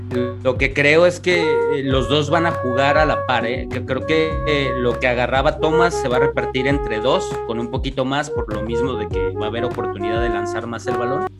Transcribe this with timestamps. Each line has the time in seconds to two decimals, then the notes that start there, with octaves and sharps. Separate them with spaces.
0.14 C#5
1.33 G#4
1.42 A#4
1.85 C#5
2.28 C#5
3.99 C#5
5.59 G#4
5.70 A#4
5.91 G#4
6.14 A#4
6.35 G#4
6.56 G#4
8.27 A#4
8.49 C5
8.70 A#4
8.91 G#4
9.12 A#4
9.34 G#4
9.56 F4
9.76 F#4
9.99 F4
10.84 F#4